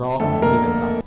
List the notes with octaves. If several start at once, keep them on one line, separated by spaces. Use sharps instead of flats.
G1 F2 D3 A3 A4
A#3 A#4